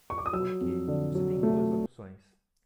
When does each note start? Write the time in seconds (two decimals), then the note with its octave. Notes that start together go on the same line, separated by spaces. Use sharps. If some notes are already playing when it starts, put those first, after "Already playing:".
0.10 C#6
0.18 D6
0.26 D#6
0.33 F#3 E6
0.61 F2
0.88 D3
1.15 F#3
1.43 A3